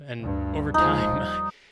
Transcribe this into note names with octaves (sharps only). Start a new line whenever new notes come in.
D2 G2
D#2 F3 G#3 D#4
G3